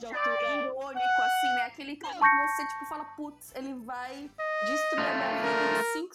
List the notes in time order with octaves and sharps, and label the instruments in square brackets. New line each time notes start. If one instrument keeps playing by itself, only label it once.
[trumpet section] D5
F#5
[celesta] A5 C#6 G6 A#6 C#7
[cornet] D#5
[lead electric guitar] A3 F4
[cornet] A#4